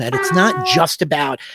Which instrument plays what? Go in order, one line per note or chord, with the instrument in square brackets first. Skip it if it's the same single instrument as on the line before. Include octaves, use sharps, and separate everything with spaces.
[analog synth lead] G4
F#4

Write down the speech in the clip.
that it's not just about